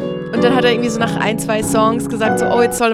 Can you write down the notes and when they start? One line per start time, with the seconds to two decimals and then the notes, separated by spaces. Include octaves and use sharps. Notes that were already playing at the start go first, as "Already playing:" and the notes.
Already playing: E2 D3 F#3 B3 D4 C#5
0.36 E2 D3 F#3 B3 D4 D5
0.99 C#2 C#3 E3 G3
1.61 C#2 C#3 E3 G3
2.25 A#2 F#3 B3 D4 F#5
2.41 F#5
2.55 F#5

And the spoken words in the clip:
und dann hat er irgendwie so nach ein, zwei Songs gesagt, so, oh, jetzt soll